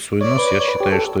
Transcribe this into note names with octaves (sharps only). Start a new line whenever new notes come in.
C#5 D5
B4
C#5
B4
G4
A4